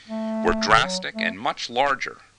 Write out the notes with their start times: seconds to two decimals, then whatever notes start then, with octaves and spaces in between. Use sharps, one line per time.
0.08 A3
0.69 D3
0.83 F#3
1.14 A3